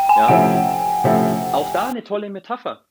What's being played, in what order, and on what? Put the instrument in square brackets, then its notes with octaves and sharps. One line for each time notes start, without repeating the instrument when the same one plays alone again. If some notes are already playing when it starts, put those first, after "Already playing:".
Already playing: [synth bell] G5
G#5
[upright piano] C3 F3 A3 C#4 E4 [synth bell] F#5
[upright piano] C3 F3 A3 C#4 E4